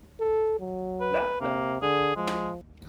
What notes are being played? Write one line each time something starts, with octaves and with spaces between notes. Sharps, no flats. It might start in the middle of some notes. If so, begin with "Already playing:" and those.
A4
F#3
B4
C3 A#3
D3 G#4
F3 G#3